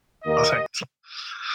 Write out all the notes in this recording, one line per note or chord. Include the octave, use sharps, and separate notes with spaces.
D#2 D#3 A#3 D#5